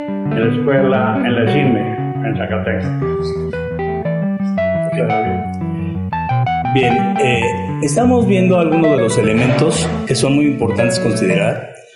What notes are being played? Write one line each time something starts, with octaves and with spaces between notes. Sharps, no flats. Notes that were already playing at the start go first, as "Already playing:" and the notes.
Already playing: D4
G3
D3
A3
D3 B3
D3
C#4
G3
A2 A3
G3 C#4
B3
A2
G3 F#4
A2
A2
C#3
C#3
F#2
F#2
F#2
C#3
E2 G4
E2
E2
E2 B4
E2
G4
A3
E3 D5
G3
G3
F#2 E5
E3
E3
A3 F#5
F#2
F#2
E3
F#2
F#2
E2 A5
B2 G5
E2 F#5
B2 G5
E2 F#5
G5
G3
A3 G5
F#2
A5
F#2
D3
D3
F#2
B2
A3
A3
F#3 G5
E5
F#3
C#5
A3 B4
E2 A4
C#3
D5
A3
E2
A3
A3
A3
A3
G2
B4
F#3 C#5
F#3
A3
E3 D5